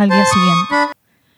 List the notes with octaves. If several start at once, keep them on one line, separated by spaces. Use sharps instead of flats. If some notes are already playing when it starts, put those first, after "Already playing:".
C5 A5
C#6 D#6
D4 B5